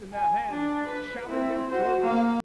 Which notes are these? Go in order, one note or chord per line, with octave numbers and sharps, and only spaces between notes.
G#5
D4
B4
C4 E4
F#4 C5
A#3 F5